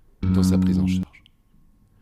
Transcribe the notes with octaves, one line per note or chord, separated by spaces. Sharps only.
F#2